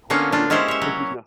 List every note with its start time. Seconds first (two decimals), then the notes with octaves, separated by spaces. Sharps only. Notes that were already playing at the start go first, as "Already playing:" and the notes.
0.10 D3 A#3 B3 C#4 F4
0.32 D4 F4
0.50 G#3 C#4 E4 G4 C5
0.68 C#5 E5
0.82 F#3